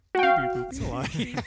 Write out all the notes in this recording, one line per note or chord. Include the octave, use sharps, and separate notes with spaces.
F#4 F5 G5